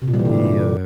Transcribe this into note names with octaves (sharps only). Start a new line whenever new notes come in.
C3
A#2
G3
E3
D3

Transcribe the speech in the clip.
Et